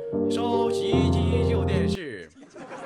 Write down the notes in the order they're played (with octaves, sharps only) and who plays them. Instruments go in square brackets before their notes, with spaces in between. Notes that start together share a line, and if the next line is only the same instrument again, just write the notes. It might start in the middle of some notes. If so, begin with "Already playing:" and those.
Already playing: [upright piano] A#4 C#5
G2 G3 A#3
G4 A#4
G4
G1 F2 C3 F4 G#4
G4 A#4
F3 G#3 G4